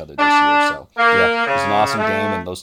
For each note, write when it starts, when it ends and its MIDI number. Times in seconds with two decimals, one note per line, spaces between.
0.19 0.69 62
0.98 1.44 58
1.47 1.95 49
1.98 2.40 57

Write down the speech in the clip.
other this year. So, yeah, it was an awesome game, and those